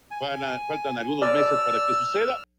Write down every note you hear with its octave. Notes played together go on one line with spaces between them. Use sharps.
G#5
D5 E6 F6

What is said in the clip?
Faltan, algunos meses para que suceda,